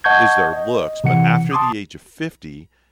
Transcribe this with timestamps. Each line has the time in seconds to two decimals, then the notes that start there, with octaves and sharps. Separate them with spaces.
0.04 D#5 F#5 A5 C#6 G6 G#6
0.53 D#5
1.04 C3 E3 F#5 C#7
1.51 A5 C6 D6 D#6